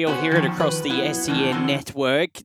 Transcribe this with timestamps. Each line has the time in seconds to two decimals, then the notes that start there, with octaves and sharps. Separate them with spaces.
0.07 B3 C#4 F#4 C5
0.31 D#3 F3
0.60 B4
0.89 F#3 B3 E4
1.28 E2 A2 D#3 D4
1.52 D3 E3 F#3 C4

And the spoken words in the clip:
You'll hear it across the SEN network.